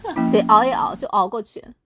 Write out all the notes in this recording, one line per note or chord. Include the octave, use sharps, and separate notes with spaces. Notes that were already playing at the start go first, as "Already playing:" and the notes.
F3 A#3 C#4 E4